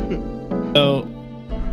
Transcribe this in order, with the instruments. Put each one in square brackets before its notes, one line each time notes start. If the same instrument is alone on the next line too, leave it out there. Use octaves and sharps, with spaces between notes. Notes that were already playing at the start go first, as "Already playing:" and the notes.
Already playing: [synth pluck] G3 [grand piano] A3 C#4 E4 G4 A#4
[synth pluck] F#3 [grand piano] G#3 B3 E4 G#4 B4
[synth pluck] F3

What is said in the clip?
So,